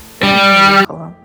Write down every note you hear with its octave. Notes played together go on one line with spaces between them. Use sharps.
G3